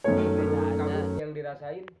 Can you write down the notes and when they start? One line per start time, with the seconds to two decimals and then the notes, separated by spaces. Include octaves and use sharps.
0.04 F#2 D#3 A3 C#5